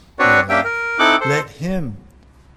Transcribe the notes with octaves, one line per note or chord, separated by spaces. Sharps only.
C4 D4 F#4 B4 C#5 D5
A#3 C#4 D4 G4 E5 G5
A#4
C4 D#4 E4 A4 D6 F#6
A4 C5